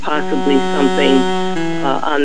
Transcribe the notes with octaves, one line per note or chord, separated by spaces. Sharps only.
F#3
E3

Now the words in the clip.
possibly something uh, on